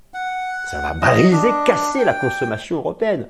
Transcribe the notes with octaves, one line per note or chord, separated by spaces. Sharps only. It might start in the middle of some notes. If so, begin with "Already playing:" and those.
F#5
D#5
D4
G5